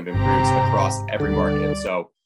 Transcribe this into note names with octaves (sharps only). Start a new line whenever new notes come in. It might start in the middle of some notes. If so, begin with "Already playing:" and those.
G1 G#2 C3 C4 G4 A#5
D2 D3 G3 D5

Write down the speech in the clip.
of improves across every market. So,